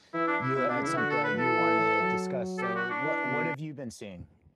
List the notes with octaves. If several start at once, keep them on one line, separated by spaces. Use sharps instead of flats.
E3 E4
D4
E4
B2 E4
B2 D4
C#3
E4
E3
D3 F#4
A4
B4
F#3
E3 A4
E3
E3
F#3
A4
G4
F#4
D4
E3
B2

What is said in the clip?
you had something you wanted to discuss. So what what have you been seeing?